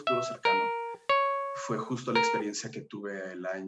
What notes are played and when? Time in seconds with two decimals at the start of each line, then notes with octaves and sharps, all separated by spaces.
0.07 E5
0.45 A#4
1.09 C#5
2.15 A#4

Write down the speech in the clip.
futuro cercano, fue justo la experiencia que tuve el